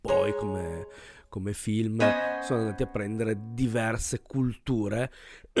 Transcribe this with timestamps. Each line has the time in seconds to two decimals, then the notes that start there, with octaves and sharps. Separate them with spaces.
0.08 G#3 C#5 A#5
2.00 B3 C#4 C5 D#5